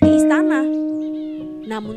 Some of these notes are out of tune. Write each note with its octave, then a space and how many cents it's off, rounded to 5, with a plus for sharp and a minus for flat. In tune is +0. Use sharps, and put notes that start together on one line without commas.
D#4 -15